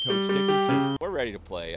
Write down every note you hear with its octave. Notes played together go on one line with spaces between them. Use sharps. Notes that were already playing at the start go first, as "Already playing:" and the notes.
Already playing: G7
G3
G3
G4
C#3